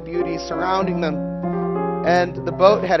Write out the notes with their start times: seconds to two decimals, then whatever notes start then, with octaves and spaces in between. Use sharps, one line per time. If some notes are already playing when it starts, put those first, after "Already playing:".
Already playing: E3
0.14 G4
0.20 C#4 F4
0.51 C#4 E4
0.82 F3
1.12 C#4
1.43 F3 F4
1.53 G4
1.62 F4
1.74 C#4 G#4
2.06 C3
2.37 C3
2.52 E5
2.59 C#5
2.68 F3 C5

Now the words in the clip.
beauty surrounding them. And the boat had